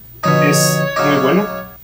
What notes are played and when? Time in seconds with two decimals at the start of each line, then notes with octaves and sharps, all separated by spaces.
0.24 B2 D3 F3 D#4 C#5 D#6
0.96 C#3 F#3 D#4 D6